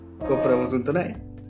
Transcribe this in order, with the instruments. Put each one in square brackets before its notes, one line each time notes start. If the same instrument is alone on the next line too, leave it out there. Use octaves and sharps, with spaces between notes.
[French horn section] F3 D#4 C#5 D#5